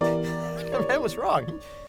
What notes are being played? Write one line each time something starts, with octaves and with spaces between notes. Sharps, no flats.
E3 B3 E4 G4 A#4 D5
C#5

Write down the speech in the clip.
the man was wrong.